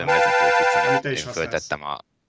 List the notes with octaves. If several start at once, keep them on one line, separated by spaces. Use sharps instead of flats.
B4 F5 G5 A5